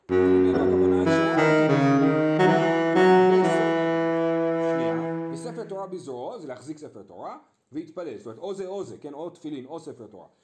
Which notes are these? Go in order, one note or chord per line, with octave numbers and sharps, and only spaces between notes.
F#2
E2
F#2
E3
D#3
C#3
D#3
F#3
E3
F#3
F#3
E3